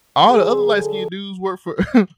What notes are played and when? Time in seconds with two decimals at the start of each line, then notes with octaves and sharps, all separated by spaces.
0.25 G2 D3 F#3 G#4
0.74 A4